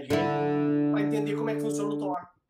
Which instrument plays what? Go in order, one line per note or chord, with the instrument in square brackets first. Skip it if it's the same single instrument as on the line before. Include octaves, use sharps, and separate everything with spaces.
[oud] D3 E4